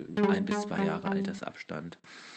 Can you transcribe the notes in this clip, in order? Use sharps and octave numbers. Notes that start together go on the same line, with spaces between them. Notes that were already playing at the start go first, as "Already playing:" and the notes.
G#3
G3
G#3
G3
G3